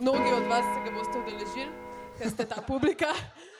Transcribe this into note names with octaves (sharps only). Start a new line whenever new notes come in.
F2 G#3 B4